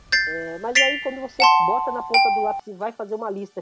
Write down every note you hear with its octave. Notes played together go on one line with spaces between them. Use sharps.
G6 A6 C7
A6 B6 C7 D7 F7 G7
F#5 A5 C6
G5